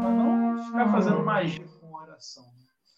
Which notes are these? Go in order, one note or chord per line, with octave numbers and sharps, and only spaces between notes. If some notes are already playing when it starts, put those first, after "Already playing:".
Already playing: A#3
A#3
G#3
F#3
D#3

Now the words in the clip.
Mas não ficar fazendo magia com oração.